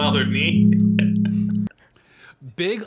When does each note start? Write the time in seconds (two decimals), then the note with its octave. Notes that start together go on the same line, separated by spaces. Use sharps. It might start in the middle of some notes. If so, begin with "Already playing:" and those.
Already playing: G#2 F3 G#3 C4
0.53 A2 F3 G#3